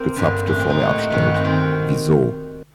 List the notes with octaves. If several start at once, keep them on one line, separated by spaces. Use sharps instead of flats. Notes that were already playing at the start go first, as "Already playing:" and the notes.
Already playing: A#3 C4
G2 D3
A2 D4
C4
D#4
A2 F#4
G2 D#3 F#4
C4
D#3 C4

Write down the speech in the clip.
gezapfte vor mir abstellt. Wieso?